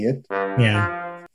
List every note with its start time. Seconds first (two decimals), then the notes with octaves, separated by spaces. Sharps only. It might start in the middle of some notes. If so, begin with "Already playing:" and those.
0.31 G2
0.73 F3